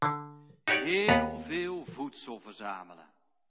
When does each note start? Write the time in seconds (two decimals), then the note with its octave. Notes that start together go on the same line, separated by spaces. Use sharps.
0.02 D3
0.68 D#4 F#4 G4 C#5 D5
1.09 D#2 B3 B4 F#5 A#5